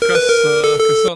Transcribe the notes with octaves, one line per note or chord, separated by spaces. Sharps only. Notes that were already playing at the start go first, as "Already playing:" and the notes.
A#4
B4
A#4
A4
A4